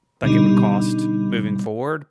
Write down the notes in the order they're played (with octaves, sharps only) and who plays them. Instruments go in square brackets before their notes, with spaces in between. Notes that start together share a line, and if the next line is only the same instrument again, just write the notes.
[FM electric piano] B2 D3 G3 D#4